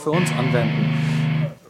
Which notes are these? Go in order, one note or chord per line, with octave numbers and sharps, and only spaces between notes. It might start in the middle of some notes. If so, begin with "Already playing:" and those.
D#2 C3